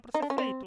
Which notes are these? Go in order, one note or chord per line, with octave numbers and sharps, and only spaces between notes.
D#4
D4
C#4
C4